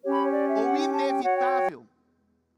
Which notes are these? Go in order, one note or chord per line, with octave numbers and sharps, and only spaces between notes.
C#4 G4 C#5
B5
C#5
D5
E5
F#5
G5
A5
G5
F#4 C#5 F#5
G5